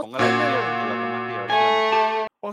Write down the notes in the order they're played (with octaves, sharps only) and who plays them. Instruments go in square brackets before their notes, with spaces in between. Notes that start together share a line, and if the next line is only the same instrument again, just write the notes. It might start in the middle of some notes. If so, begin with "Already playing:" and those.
[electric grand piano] A#2 F#4 G#6
[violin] A3 [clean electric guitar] G#5
[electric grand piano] G4 [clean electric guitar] A5